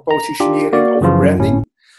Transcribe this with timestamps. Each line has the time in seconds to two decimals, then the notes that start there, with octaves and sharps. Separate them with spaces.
0.11 A#5
0.40 D4 F4 G4
0.73 A#3 F#4 D5
1.01 F#2 C#3 E3 F3 F4
1.23 F#2
1.39 G1 A2 C#4